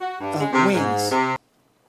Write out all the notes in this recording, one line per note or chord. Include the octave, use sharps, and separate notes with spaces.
F#4
G2
G#3
C3
G#2
C3